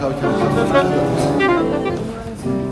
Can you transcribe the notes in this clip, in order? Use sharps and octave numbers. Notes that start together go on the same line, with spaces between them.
A2 G3 F4
F4
A#3
C#4
C#3 E3 G3 D4
G4
F4
A2 E3 G3 E4
D4
G4
F4